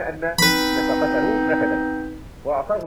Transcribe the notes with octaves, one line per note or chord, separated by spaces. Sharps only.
B3 C4 D#4 B4 B5